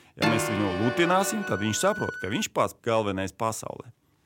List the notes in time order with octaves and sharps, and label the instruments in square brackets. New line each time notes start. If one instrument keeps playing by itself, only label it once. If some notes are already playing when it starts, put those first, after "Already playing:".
[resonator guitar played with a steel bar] D#3 F4 [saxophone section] G3 D4 F#4 [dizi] D5 [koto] F5 A5
[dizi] F#6